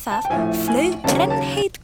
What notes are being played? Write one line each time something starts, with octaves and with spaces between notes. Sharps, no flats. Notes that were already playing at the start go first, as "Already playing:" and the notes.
A5
G5
A#1 A2 F3 A3 G#5
G#5
D#2 C#3 F#3 A#3 A5
A5